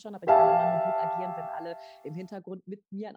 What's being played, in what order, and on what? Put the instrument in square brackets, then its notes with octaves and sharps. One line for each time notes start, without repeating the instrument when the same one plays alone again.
[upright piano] G4 C#5 E5 F5 G#5 A5